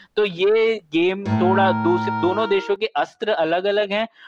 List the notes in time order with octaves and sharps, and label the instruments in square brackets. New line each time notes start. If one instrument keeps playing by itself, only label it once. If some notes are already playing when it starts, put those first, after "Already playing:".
[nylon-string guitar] A2 [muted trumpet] A#4